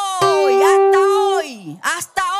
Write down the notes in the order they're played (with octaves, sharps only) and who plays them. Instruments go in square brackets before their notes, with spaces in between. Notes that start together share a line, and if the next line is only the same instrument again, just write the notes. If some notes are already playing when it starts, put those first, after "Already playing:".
[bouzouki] G4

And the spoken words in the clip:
hoy, hasta hoy, hasta